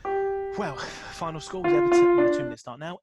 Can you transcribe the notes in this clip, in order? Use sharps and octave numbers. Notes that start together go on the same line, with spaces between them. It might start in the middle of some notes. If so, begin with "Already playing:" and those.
G4
F4
F4
D4